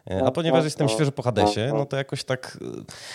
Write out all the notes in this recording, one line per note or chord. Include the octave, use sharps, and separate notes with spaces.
C3
C3
A2
G#2
A2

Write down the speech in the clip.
a ponieważ jestem świeżo po Hadesie, no to jakoś tak